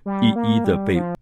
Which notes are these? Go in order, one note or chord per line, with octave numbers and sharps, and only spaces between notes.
G3
A#3
G3
F3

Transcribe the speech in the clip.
一一的被